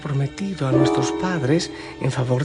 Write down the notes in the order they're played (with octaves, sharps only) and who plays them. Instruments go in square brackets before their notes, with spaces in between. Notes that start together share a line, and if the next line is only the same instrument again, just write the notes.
[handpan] D#4 E4 F#4 G#4 D5